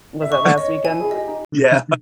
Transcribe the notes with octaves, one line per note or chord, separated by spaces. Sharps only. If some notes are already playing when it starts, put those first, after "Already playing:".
E5
D#5 C#6
C#5 D#5
E4 G#5
G#4
G4 D#5
D#4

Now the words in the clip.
Was it last weekend? yeah,